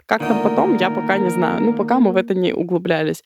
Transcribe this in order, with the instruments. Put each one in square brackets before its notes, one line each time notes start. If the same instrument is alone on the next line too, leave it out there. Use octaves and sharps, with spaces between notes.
[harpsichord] A#2 D3 A3 [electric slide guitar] D#3 [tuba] A#3 [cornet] A#4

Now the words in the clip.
Как там потом, я пока не знаю. Ну, пока мы в это не углублялись.